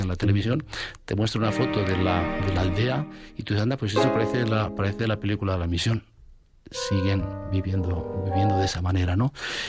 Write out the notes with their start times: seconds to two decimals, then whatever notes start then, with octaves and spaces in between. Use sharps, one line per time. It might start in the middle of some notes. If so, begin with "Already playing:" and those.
0.24 G#2
1.41 A#2 D#3 G3 D#4 D5
3.96 G#3 C#4 E4 G#4 C5
6.74 B4 C5
7.19 G2 D4 D#5
7.74 G3 G#3 B3 A#4
8.30 D#3 C#4 C#5 G5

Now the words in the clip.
en la televisión, te muestro una foto de la, de la aldea y tú dices, anda, pues esto parece la, parece la película de la misión. Siguen viviendo, viviendo de esa manera, ¿no?